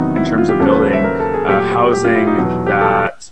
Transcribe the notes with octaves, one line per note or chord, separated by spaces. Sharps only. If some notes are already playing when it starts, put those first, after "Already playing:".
Already playing: E2 C3 D#3 F#3 B3 D#4
E4
E4
F4
G4
D#2 C#3 F#3 A#3 C#4 A4
B4
C5
E5
A#4
A4
G#4
A#2 F#3 A3 G4
G4
G4
F4
E4
D#4
E2 B2 F#3
G4
A4